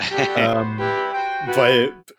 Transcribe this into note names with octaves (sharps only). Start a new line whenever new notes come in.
B3 F#4 G4 A4 D5
B3 F#4 C5
G3 C4 E4 G4 B4
F#4 C5 G5
B3 E4 F#4 B4